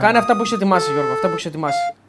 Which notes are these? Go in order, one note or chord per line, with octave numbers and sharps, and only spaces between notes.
D#6
A4
F5